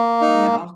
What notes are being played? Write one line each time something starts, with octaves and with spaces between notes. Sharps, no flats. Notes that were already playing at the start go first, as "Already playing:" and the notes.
Already playing: A#3
D#4